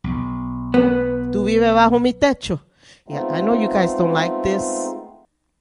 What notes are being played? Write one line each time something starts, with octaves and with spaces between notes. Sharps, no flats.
B1
B3
G#3 A3 B3 C4 D#4 F4